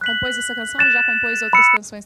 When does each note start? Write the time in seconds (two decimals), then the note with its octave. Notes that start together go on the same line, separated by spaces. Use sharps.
0.01 F#6 B6 F#7
0.78 F#6 A6 E7
1.53 B5 E6 C#7